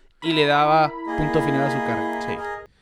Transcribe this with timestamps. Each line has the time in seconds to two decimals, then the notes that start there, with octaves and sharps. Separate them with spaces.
0.22 E4 A#4 B5
1.07 A#3 G#4 D#5
2.37 G#4 A#4 D#5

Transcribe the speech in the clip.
y le daba punto final a su carrera. Sí.